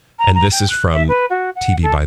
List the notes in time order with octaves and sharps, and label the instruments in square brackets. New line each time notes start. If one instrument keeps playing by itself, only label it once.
[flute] A#5
A#5
G5
F#6
E5
B4
F#4
F#5
A4